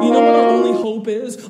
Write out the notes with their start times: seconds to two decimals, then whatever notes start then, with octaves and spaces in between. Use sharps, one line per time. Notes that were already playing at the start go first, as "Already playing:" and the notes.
Already playing: C#4 D#4 F4
0.09 A#3
0.45 F#4
0.58 F4